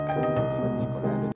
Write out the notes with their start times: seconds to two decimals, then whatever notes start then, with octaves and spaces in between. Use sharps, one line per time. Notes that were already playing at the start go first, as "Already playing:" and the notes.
Already playing: D2 D#5
0.09 G5
0.15 C3 D#3 B3
0.23 D#5
0.36 C2 D#5
0.58 B2 G#3
0.80 C2
1.02 C3 D#3 G#3